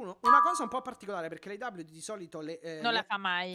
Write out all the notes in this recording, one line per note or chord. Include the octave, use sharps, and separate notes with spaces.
B5 D6 D#6 G#6